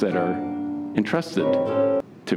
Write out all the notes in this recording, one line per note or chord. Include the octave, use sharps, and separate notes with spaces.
G2 A#3 D4 D5 F#5
C4 D#4 G4 A#4 B4 C#5
C#4 F4 G4 A4 C5